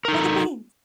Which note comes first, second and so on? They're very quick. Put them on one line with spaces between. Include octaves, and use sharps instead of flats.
A#4 D#4 A4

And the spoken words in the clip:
Oh, the beans.